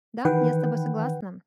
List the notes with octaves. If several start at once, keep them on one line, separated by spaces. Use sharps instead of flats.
D#3 E3 B4 F#5 G5